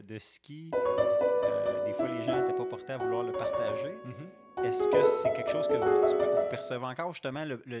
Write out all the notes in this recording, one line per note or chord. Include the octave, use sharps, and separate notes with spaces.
B4
C#5
D5
B4
D5
D5
E4
E4
F#4
F#4
C#5
D5
C#5
C#5
F#4
G#4
B4
A4
E5
D5
A4
F#4
G#4
E5
D5
E5